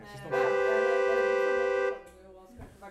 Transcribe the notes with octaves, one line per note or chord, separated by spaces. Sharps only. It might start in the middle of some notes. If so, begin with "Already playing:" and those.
G4 B4 C5